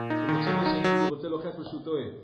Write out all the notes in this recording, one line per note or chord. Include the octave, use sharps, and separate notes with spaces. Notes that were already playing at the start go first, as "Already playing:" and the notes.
Already playing: A#2
D#4
D#3
F#3
D#4
F#3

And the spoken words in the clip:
הוא מקשיב לשני כי הוא רוצה להוכיח לו שהוא טועה,